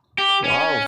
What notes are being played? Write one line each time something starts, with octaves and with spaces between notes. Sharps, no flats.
G4
C#4